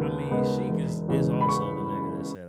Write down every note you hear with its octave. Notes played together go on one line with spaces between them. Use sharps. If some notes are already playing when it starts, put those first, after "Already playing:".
Already playing: D#2 C#3 G#3 B3
C#3 G#3 B3
E1
E2 C#3 G#3
B5
C#6